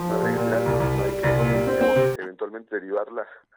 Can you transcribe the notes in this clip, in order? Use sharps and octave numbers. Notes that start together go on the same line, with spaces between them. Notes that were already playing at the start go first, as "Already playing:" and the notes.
Already playing: F3
G3
A#2
A#2
G3
C2
C2
G3
G3
C2
A#2
G3
C4
C4
C3